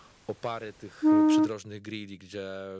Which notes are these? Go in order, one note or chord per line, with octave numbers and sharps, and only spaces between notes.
D#4